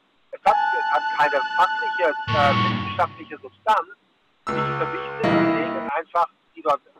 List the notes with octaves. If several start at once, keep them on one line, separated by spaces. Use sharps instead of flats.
G#5 A5 F#6
G2 A#2 C#6
C#2 E6
G2 E3 A#3 E4 D#5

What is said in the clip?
Es, hat, es hat keine fachliche, äh, wissenschaftliche Substanz. Ich, für mich sind die Regeln einfach, die dort